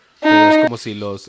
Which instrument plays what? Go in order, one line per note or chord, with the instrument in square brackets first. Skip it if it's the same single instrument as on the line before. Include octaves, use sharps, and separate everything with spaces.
[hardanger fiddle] D#4